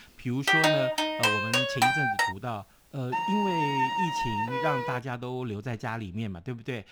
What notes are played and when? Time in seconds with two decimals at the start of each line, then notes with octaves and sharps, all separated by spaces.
0.47 G4
0.64 D#4
0.98 D#4
1.23 C5
1.53 C#5
1.82 G5
2.19 A#5
3.13 A#5
4.51 B4